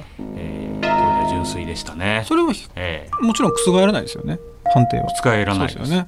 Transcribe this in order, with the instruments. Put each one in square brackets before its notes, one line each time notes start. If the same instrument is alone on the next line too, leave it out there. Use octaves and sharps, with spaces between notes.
[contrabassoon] G#1
[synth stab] F4 D#5 E5 [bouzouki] A#4 A#5
[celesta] D6
A#4
F5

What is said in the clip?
えー当時は純粋でしたね。ーそれはえ。もちろん覆らないですよね判定は。ー使えらないです。ね。